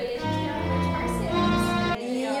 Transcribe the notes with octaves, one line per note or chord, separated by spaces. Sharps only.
G#1 G#2 F3 D#4
F2 D3 F3 E4
A#1 A#2 F3
A#1 G#2 D#3 F4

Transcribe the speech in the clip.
aí a gente tem uma grande parceira aqui, o Cicred.